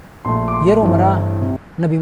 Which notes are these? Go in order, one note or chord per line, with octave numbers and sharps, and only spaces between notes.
A#1 A#2 A3 C6
D6
C6
A1 G2 E3 A3 C4
C3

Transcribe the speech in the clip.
yeroo maraa nabi